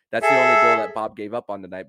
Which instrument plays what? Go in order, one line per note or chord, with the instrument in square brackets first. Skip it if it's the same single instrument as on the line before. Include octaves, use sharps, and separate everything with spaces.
[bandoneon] G#4 A4 E5